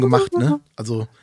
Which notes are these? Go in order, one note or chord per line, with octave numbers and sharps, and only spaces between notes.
G4
A#4
G4
F4
D4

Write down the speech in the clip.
gemacht, ne? Also